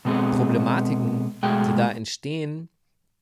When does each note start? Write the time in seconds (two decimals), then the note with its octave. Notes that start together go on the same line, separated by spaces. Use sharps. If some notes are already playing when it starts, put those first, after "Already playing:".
0.05 B2 G#3 B3 C4 G#4 A4
1.43 B2 G#3 A3 G#4 G5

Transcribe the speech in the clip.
Problematiken, die da entstehen,